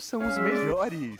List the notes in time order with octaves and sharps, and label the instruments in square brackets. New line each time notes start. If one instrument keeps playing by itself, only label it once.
[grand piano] C#4 [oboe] F5
[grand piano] G#3 [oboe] E5
[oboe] D5